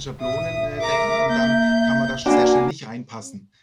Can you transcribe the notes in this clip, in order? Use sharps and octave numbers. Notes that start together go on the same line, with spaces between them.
G2 A#2 E5 D#6
G#4 A#4 A#5 D6
A#3 G6
A#3 D4 F#4 B4 G#5